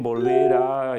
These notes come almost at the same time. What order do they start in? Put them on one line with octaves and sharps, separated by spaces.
F#4 G4 F#5 E5